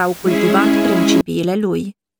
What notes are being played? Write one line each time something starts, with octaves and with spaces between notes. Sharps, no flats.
G#3 C#4 E4 G#4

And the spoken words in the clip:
au cultivat principiile lui.